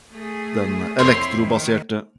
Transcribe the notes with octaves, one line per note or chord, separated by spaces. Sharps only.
A3 G#4
F2 C4 E4 C#5 C6
D#3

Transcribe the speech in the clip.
den elektrobaserte